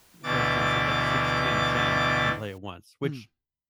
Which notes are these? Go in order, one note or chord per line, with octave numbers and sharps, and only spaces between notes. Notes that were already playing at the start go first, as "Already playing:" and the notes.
D2 B2 E3 D6 A6